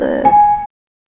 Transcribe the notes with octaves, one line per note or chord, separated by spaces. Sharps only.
G#5